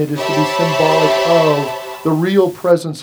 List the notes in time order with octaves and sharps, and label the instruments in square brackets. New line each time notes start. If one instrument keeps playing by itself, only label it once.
[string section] G4 C5 C#5 E5 A5 B5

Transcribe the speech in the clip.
it is to be symbolic of the real presence